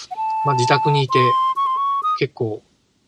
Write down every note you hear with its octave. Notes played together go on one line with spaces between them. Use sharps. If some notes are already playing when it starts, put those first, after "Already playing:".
F#5
A5
C6
C#6
C6
C#6
D#6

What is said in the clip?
まあ、自宅にいて結構